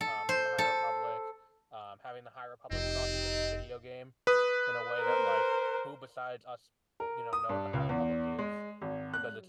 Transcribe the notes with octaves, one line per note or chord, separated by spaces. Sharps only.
A4
C5
A4
F1 C4 D#4 G4 D#5
B4 D#6
A#4 C5
A#4
D#6
G2
C#2
E2
G#3
G#1
F#6